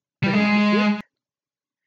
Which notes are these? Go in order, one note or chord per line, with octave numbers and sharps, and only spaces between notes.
G3
G#3